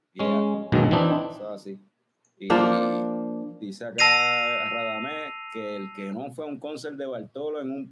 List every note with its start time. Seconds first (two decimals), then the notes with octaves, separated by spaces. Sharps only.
0.19 G#3 C#4
0.72 A#1 F#2 B2 D#3 G#3
0.91 E3 C4 D4 D#4
2.50 F3 A#3 D4
3.98 A5 E6 A#6 C7 D#7 F7